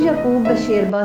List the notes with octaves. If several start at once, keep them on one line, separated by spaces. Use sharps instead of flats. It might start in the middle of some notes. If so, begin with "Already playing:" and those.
Already playing: C3 E3 A3 B4
D#5
E2 D#3 A3 C4 D#4 E5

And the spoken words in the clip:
याकूब बशेरबा